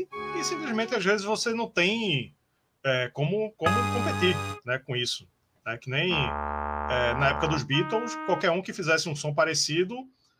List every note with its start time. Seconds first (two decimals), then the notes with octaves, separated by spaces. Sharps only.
0.13 D2 F#4 G#4 G#5 C#6
3.66 G2 G#4 D#6
6.09 D2
7.72 D#4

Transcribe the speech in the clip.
E, e simplesmente às vezes você não tem é, como, como competir né, com isso. Né? Que nem é, na época dos Beatles, qualquer um que fizesse um som parecido